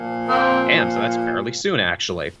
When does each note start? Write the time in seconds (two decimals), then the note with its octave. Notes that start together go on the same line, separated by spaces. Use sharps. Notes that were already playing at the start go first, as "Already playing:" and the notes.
Already playing: A#2 F3
0.28 A#3 C4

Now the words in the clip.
Damn, so that's fairly soon, actually.